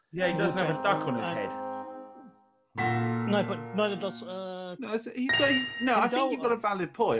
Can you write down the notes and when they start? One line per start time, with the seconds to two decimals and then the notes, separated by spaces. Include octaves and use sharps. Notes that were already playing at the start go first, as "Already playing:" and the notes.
0.20 G#2 C4
2.78 A#2 F4 F#4 A4 B6
5.29 A#6 F7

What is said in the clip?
Yeah, he doesn't have a duck on his and- head. No, but neither does. Uh, No, he's got. He's no. From I think you've got a valid point.